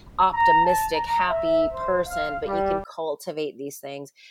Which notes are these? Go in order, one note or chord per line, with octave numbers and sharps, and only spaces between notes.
A#5
A5
A#5
E5
C5
F5
G3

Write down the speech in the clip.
optimistic happy person but you can cultivate these things.